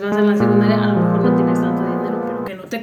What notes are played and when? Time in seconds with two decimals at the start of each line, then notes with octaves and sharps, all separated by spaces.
0.12 G#3
0.40 A#2
0.68 G#3
0.96 F3
1.24 B3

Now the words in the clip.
vas a la secundaria, a lo mejor no tienes tanto dinero, pero que no te